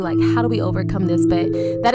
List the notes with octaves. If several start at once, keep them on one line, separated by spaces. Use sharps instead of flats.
A2 E3 E4
A2 E3 D4
B2 E4
F4
G#4
A4
B2 C5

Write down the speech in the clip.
like how do we overcome this but that